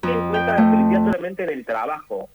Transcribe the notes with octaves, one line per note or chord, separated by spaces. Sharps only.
F2
G5
A3